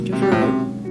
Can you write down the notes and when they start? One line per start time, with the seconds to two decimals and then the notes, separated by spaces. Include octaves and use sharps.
0.12 C3
0.22 G3
0.32 A2
0.41 C3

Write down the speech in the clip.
就是